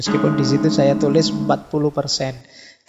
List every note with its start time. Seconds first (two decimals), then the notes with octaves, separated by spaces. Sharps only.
0.07 D3 F3 G#3 A3 C#4 D#4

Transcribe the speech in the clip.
Meskipun di situ saya tulis 40%.